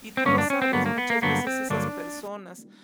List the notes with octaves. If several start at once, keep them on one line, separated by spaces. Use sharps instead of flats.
C4
G2 D3 F#3 A#3 C#4
D4
C#4
C4
G2 D3 F#3 A#3 B3
A#3
B3
A#3
G2 D3 F#3 A#3 B3
C4
G2 D3 F#3 A#3 D4